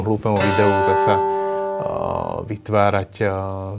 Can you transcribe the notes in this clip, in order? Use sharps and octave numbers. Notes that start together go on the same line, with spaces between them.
G3 D4